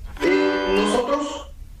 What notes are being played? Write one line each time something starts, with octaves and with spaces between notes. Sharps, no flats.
F#2 D4 B4 G6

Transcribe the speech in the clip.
Eh, nosotros